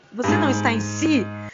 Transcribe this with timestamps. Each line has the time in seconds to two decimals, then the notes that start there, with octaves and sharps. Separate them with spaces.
0.24 G2
0.28 G#2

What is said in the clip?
Você não está em si?